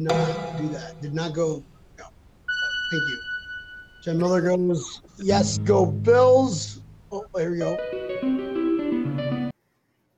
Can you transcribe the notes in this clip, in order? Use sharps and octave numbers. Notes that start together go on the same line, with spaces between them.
E3
F#6
G#2 D#3
D#5
B4
F#4
C#5
C4
G4
E4
D4
B3
C#3
D5
B3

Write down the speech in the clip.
not do that. Did not go. No. Uh, thank you. Jen Miller goes, yes, go Bills. Oh, here we go.